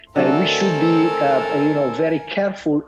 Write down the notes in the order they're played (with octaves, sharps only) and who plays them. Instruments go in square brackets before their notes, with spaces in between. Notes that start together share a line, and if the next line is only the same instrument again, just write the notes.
[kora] D3 F#3 A3 [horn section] D#3 C4 A4 [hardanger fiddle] A#4 G#5